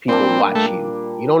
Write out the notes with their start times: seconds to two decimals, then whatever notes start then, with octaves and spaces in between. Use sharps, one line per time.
0.08 A#2 G3 A#3 C4 D4
0.55 A3